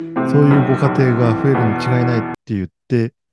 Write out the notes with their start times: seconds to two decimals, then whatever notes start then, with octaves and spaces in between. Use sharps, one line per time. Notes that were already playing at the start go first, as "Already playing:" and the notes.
Already playing: E3
0.16 A2 C3 C4
0.51 B1
0.85 B1
1.20 E3
1.54 E2 B2 B3
1.89 E3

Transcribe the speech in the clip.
そういうご家庭が増えるに違いないって言って、